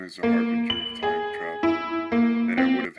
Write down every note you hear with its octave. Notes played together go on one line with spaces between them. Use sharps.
A#3
F#7
G#4
E4
A#3
C4